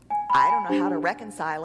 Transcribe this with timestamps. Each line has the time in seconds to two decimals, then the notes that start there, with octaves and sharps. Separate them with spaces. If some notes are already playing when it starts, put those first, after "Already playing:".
0.10 G#5
0.30 B5
0.50 G#5
0.69 D4 G4 C5